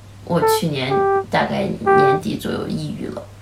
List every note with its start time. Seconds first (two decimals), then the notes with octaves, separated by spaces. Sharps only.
0.42 A4
0.90 G4
1.87 G4